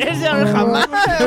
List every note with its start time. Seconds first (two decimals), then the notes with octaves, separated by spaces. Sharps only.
0.10 C#3
0.32 G#3
0.56 A#3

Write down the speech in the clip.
这像是喊麦？